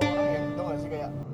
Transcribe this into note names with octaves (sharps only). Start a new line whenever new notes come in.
D4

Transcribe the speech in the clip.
orang yang tau gak sih kayak